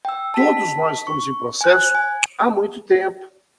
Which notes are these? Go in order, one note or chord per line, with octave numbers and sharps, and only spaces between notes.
G5 E6
A5 B6
C#6
G#5 F#6
G#5